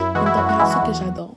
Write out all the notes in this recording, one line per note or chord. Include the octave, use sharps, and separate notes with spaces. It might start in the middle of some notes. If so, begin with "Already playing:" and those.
Already playing: F#2 E4
E3 G#3 F#4
E4
F#2 F#4
F#4
E3 G#3 E4
F#4
E2